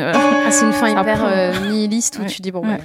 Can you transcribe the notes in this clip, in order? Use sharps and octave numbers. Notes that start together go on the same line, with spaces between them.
D4 C#5 G#5 C#6 D#7